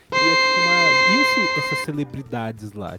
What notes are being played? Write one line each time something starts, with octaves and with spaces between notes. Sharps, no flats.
C5 C7